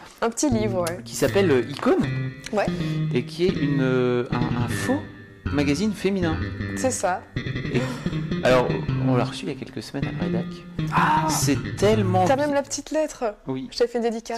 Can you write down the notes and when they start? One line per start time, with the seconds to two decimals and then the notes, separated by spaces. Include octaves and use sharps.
0.52 A#2
1.28 A2
2.03 C3
2.67 F3
2.80 D#3
3.49 F3
3.56 D#3
4.32 D3
4.41 D#3
4.51 A#2
4.60 A2
4.70 G2
5.46 F2
6.22 G2
6.32 F2
6.41 G2
6.60 G2
7.36 A#2
7.46 C3
7.55 A#2
7.65 D3
7.74 C3
8.06 F3
8.12 D#3
8.31 F3
8.50 D#3
8.69 D3
8.88 C3
10.02 D3
10.21 F3
10.79 D#3
10.97 F3
11.17 D#3
11.29 D3
11.42 C3
11.55 A#2
11.64 G2
11.83 A#2
11.92 A2